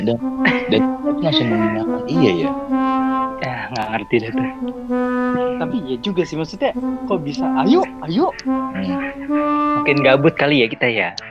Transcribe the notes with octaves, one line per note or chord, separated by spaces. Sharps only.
C4
C4
B3
C4
D4
D#4
F4
E4
B3
C4
C#4
C4
C4
B3
B3
B3
C4
C4
B3
C4
C4
C#4
D4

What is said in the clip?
dan dan tuh langsung mengiyakan iya ya Ya nggak ngerti deh tuh. Tapi ya juga sih maksudnya kok bisa ayo ayo hmm. Mungkin gabut kali ya kita ya.